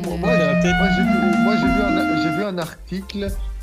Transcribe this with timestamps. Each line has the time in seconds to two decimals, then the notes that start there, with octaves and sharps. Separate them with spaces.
0.24 F3 D#5
0.52 F3
0.66 F#5
0.79 F#3
0.98 A#3
1.07 G#3 F5
1.22 G#3
1.35 A#3
1.63 C4
1.89 D#4
2.10 D#4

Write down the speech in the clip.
moi, euh, moi, j'ai- peut-être- moi, j'ai vu, un, j'ai vu un article